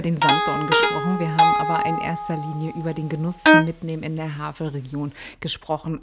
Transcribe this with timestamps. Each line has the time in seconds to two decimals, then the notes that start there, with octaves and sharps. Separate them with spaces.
0.22 A#4
0.29 G#4
0.72 A#4
0.83 G#4
1.39 G#4
3.46 D#4